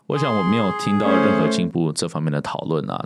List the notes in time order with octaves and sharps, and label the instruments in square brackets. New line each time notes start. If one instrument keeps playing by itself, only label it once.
[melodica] G#4 [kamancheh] C6
[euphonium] A3 [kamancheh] C#4 C5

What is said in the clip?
我想我没有听到任何进步这方面的讨论啊。